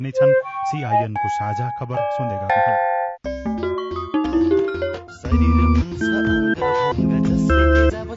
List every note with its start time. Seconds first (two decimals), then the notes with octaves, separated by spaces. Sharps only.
0.14 C5
0.43 G5 C#6
0.74 F#5
0.89 D#5 G#5
1.16 G#5
1.94 D5 G#5
2.49 C5 F5 G5 A5 A6
3.26 D5
3.46 A3
3.63 F#4
3.78 C#6
3.96 D#6
4.14 D#4
4.33 E4
4.51 G4
4.68 F6
4.82 C#5
5.32 D#2 A#3 B3 D6
6.01 A3 E4 G6
6.61 B4 F#5 A5 B5
6.98 E3 G#3 C4
7.50 D2 E4 C5 E6 G6